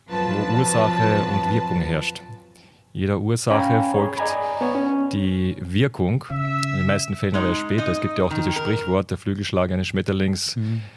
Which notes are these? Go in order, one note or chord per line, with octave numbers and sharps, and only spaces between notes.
F2 F3 F#3 B4 A5
C#4 F5 G5 G#5 A#5 B5
G#4 C#5
D5 D#5 G#5 A#5 B5
B3 C#5
C#4
C#3 E5
G#3 D#4
D#4 D#5
D#3
A#4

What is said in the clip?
wo Ursache und Wirkung herrscht. Jeder Ursache folgt die Wirkung, in den meisten Fällen aber erst später. Es gibt ja auch dieses Sprichwort, der Flügelschlag eines Schmetterlings mhm.